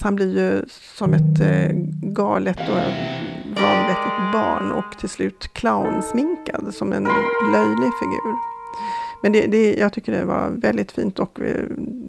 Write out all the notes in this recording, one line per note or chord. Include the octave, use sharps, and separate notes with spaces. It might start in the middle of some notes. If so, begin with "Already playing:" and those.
D#3 F#3
C3 E3 A#3 F#4 F5
G#3 G4 A#4 D5
D#4 A4
A#4 B5 C6